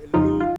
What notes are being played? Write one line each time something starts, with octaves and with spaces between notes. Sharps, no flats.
F2 C#3 F3 D#4 F4
F4